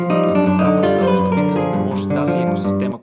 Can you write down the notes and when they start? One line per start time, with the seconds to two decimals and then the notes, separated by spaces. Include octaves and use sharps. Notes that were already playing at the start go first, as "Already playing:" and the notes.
Already playing: F3
0.10 G3 D#4
0.28 F#2
0.35 D4
0.46 F#2 D4
0.59 D#4
0.64 D3
0.83 G3 F4
1.01 F#2 C5
1.07 B4
1.19 F#2
1.32 A#4
1.37 D3
1.56 F3 G#4
1.73 G2
1.91 G2
2.10 D3
2.28 F3
2.47 G2
2.65 G2